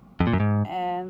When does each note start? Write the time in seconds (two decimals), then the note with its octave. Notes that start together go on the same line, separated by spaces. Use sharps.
0.20 F2
0.27 A#2
0.33 F#2
0.40 G#2